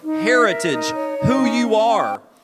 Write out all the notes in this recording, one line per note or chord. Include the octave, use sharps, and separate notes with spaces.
D#4
E5
A#4
D#4
C#5
D#4
C#4
C#4
G5